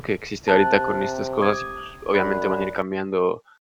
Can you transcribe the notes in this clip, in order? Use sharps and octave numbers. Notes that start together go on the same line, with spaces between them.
C3 A5 F#6
D6 D#6 G#6
F#2 D5 B5 F#6